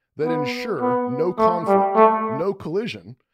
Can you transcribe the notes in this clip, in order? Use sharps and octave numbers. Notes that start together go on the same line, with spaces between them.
B3
B3
A3
G3
A3